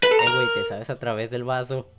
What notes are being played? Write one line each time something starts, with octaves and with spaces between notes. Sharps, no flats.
B4
A4
A#5
A#4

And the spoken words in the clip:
eh, güey, ¿te sabes a través del vaso?